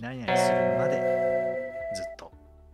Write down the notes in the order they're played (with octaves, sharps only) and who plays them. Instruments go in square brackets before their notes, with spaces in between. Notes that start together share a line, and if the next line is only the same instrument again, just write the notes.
[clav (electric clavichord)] B2 F#3 [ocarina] C5 [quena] E5